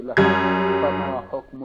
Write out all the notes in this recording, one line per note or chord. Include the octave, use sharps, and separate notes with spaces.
F#2 G3 G#6